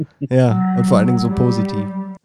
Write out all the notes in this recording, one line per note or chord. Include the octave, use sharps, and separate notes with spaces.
F#3
F#3
G3